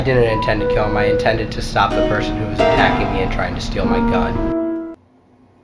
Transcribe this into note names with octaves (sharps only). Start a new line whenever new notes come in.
B5
B4
D#4 F#4
A2 G4 A#4 E5 F5
C#3 B3 C4
A#3
E4